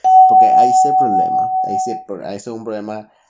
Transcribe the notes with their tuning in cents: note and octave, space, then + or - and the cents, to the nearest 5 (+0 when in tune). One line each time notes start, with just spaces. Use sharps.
F#5 +25